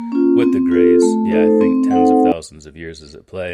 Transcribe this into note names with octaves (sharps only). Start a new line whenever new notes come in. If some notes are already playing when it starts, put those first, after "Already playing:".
Already playing: A#3
C#4 F4
C4
F4 A4
A3
D#4 A4 C5
C4
D#4 A4 C5 F#5